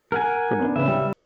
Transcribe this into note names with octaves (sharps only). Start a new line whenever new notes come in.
A#4 F#5 G#5
B3 D4
C#3 B4 E5
G3